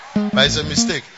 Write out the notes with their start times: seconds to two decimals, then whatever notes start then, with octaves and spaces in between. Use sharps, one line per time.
0.16 G#3
0.33 G#3
0.45 A1
0.62 F1
0.77 A#3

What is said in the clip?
but it's a mistake.